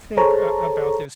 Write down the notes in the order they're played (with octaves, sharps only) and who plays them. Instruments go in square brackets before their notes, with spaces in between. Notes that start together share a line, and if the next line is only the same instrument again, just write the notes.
[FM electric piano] G#4 A4 C5 C#5 A5 A#5